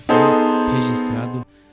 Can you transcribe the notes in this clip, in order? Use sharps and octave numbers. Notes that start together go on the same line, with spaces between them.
B3 D#4 G#4 A4 C5